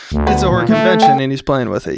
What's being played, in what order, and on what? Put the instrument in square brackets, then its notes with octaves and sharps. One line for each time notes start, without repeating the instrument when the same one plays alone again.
[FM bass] D2
[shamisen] B3
[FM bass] A#2
A3
[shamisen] G5